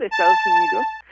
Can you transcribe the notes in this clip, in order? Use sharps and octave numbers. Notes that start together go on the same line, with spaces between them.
A5